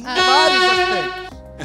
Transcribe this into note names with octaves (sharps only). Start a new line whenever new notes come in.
F#4